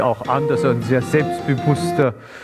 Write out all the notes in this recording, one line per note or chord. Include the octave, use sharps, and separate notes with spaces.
C3 A#4
F3 C4
C3 G#4
G4
F3 C4
F4
C3 G4
F4
F3 C4
F4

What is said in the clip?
auch an, dass er ein sehr selbstbewusster